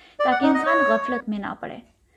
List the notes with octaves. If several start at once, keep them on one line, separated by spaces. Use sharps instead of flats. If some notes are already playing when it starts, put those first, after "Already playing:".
D5
F#5
D#4
D#5
C#5